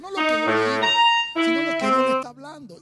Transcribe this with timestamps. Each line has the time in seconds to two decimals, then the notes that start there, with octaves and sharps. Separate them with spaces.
0.17 D#4
0.46 A2
0.82 A#5
1.36 E4
1.81 C4